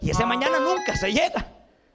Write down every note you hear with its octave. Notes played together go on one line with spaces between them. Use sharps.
F#3
C4 C5
G#5 B6